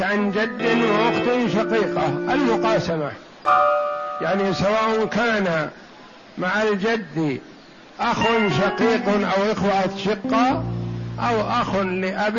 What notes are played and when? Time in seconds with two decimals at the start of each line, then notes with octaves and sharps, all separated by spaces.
0.19 B3
0.60 E3 F#4 A4 C5 E5 D#6
1.46 F3 D4
3.45 D5 F#5 D6 D#6 F6
8.21 A#5
8.34 F5
8.51 F#4
8.66 G#4
8.81 B3
8.98 G3
9.61 G3
10.24 C4
10.50 A#1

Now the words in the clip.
عن جد وأخت شقيقة المقاسمة. يعني سواء كان مع الجد أخ شقيق أو إخوة شقة أو أخ لأب